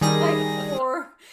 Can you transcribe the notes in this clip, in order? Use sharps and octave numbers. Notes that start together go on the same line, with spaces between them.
D#3 G3 G#4 A#6